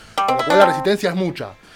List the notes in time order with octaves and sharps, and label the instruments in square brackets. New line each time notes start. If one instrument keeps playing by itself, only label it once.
[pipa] G3
C4
E4
D4
C4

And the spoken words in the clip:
Por lo cual la resistencia es mucha.